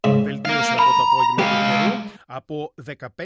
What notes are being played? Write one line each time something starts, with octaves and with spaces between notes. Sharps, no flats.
G#2 C#3
A#4 F5
A#5 B5
G#3 G4 F5